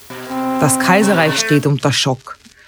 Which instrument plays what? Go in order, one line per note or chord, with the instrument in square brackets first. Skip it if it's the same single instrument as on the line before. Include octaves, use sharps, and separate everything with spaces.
[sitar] B2
[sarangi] C4
[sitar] C3
B2
C3
A3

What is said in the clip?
Das Kaiserreich steht unter Schock.